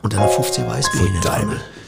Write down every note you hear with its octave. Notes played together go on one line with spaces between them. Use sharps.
F#4 C5 C#5 D#5 F5 G#5
C6 G#6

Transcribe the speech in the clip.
Und dann noch 15 Weißbier Voll hinten dran. Deibel. ne?